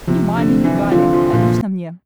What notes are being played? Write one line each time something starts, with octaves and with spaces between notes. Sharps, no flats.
C3 F3
D3
C4
E3
D3 F4
F3
A#2 F3